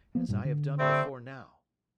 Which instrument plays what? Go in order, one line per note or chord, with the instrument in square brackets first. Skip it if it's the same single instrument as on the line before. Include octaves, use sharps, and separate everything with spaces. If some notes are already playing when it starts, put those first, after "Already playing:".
[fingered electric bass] F3 A#3 B3
G2 A#2
D3
[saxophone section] G3 A3 C4